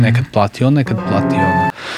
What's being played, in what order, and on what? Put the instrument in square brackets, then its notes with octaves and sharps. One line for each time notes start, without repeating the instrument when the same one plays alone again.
[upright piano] F#3
F3
C3
C#3
C3
[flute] A5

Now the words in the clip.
nekad plati on, nekad plati ona.